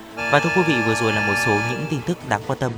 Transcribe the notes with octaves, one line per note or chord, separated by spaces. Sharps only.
A#3 D5 G#5 A5 F6